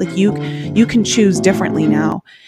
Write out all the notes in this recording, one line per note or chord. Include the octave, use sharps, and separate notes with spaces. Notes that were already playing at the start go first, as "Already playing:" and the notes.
Already playing: E3 C#4
C3
D3
D3
F#1
F#1
B2
B2
A1
A1
G#3
A2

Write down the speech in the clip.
Like you you can choose differently now.